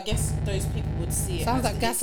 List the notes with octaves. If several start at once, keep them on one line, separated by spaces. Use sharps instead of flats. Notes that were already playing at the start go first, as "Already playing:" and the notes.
G#1 D2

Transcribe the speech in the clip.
guess those people would see it Sounds as like it's